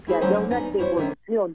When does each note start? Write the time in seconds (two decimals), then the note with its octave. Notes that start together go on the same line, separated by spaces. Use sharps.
0.07 A3 E4 G#4 C5
0.21 D3 F#3 C#4 C5 E5 G#5
0.34 D3
0.51 B3 C#4 D#4 D5
0.78 E4 F#4 C5 C#5
0.97 D3 D#3 E5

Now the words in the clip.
que haya una devolución